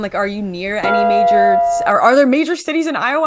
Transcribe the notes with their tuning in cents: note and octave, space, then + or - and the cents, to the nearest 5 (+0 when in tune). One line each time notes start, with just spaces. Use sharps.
G#4 -30 B4 -25 F5 -20